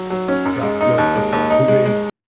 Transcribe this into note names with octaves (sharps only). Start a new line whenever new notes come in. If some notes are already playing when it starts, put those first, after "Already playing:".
Already playing: F#3
F#3
C#4
F#2
G#3
D#4
D#2
G#3
D#2
D#4
G#3
G#3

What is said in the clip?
Ja joukkue pelasi hyvin.